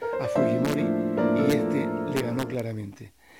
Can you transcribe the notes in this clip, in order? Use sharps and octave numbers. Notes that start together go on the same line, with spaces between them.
A#4
C5
D5
A2 F3 A#3 D4 C5 E5
A2 F3 A#3 D4
A2 F3 A#3 D4 A#4 D5
F4 A4
A2 F3 A#3 D4